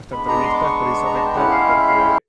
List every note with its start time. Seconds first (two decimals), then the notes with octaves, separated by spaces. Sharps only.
0.12 G#3 B3 D4 B5
0.28 A#5
0.43 C6
0.54 D6
0.64 C#6
1.05 A#5
1.16 A5
1.26 G5
1.35 G#3 C#4 E4 G4 F#5
1.51 F5
1.66 F5
1.77 E5
1.87 F5
1.97 G5